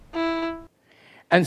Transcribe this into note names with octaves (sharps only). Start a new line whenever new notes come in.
E4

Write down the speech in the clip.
And